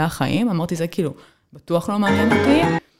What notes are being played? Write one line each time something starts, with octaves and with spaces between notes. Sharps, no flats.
F#2 A#4 A6
B3 D#4 A#4
F#2 G3 G#3 G#4 G6 C#7
A#3 C#4 G4 A4 B4
F2 E3 G#5 A#6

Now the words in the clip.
החיים, אמרתי, זה כאילו, בטוח לא מעניין אותי,